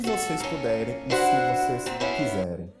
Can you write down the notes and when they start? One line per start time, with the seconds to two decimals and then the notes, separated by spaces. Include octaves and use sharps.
0.04 F#4 A4
0.40 A#3 C#4
1.10 D4 E4 F#4 C5 F#5
1.86 A#2 C4
2.00 B3 C#4 E4 F5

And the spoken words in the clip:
vocês puderem e se vocês quiserem,